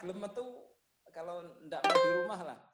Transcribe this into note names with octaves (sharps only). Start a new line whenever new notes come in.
G4
E5
C5